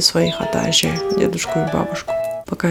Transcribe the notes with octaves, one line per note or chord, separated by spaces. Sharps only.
E4
A3 G#4 A#4
G3 A#3 G4 G#4
A#3 B3 F#4 E5
D4 E4 D5 G#5
A#2 E5 G#5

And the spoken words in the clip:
своих атажи, дедушку и бабушку, пока